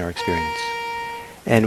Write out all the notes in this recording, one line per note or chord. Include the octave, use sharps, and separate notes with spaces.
A#4 A#5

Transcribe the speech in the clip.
our experience. And